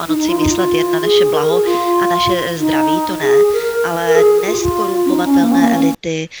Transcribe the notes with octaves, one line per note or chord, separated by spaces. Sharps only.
D#4
D#4
F4
D#4
F4
G#4
A#4
G#4
F4
D#4
G#4
A#4
A#4
G#4
F4
G#4
F4
C#4
D#4
C#4
A#3
C#4
A#3
C#4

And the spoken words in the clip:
a noci myslet jen na naše blaho a naše zdraví, to ne, ale neskorumpovatelné elity,